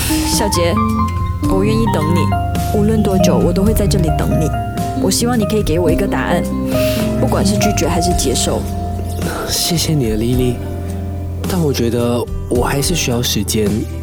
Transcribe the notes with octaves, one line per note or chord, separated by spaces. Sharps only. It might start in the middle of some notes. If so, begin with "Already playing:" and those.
Already playing: A#1
D#4 A5
A5
D#4
A#5
G2 C6
A3 D6
F2 C6
F2
D4
C3
G3 A#5
C6
G2
C6
D2 F5
D2
D#3
G3
F3 D#5
G1
D#2
D3
C2 F5
A#2 D#5
A2 F5
A2
C4
D#3
F2 D#5
F2
C4
C4
G3 C5
C4
A2 D#5
A3
A#2
G3
A1 F5